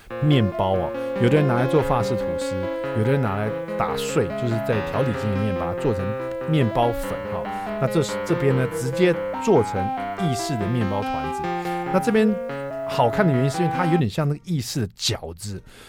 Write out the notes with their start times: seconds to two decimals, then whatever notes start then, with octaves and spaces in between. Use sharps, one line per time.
0.10 A#2 C5
0.31 F4 C#5
0.52 F4 E5
0.74 A#2 C#5
0.94 C#4 C5
1.16 G3
1.36 F4
1.58 C#4
1.79 C#3
1.99 G3
2.21 C#4
2.41 C#4
2.63 E4
2.84 C#3
3.05 C#3
3.25 C#3
3.46 E3 C5
3.68 G#3 C5
3.88 C#3 A#4
4.09 C#3 C5
4.30 G#3 E5
4.51 C#3 E5
4.72 E2 C#5
4.94 C#3 C5
5.14 C3 C5
5.35 C4
5.56 F3
5.78 C3
5.99 C3
6.20 E4
6.41 C3
6.61 E4
6.71 E5
6.82 C#4 C#5
7.03 G2 C5
7.15 C#5
7.25 G#3 C5
7.45 G2 G5
7.66 G#3 E5
7.87 G#3 C5
8.08 G2 C5
8.29 F3 C5
8.50 G2 A#4
8.71 E3 A#4
8.84 A#4
8.92 E3 C5
9.13 G2 C5
9.34 C4 A#5
9.55 G2 G#5
9.76 C4 G5
9.97 G2 F5
10.18 G4 F5
10.39 E4
10.61 F3
10.81 C4
10.94 G#5
11.02 C4 G5
11.24 G4 G#5
11.44 F3 G5
11.65 F3 G5
11.86 C#3 G5
12.07 A#3
12.22 A#4
12.28 A#3 C5
12.49 C#3 C#5
12.70 C#3 E5
12.91 C#3
13.13 C#3
13.34 C#3
13.54 E3 G5
13.75 C4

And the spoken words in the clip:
面包哦，有的人拿来做法式吐司，有的人拿来打碎，就是在调理机里面把它做成面包粉哈。那这这边呢，直接做成意式的面包团子。那这边好看的原因是因为它有点像那个意式的饺子。